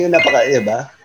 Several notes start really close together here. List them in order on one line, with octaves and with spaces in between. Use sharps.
D#7 C7 F7 B6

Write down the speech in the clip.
Yung napaka, di ba?